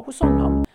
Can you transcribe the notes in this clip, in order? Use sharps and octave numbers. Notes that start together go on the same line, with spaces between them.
C#2 C#3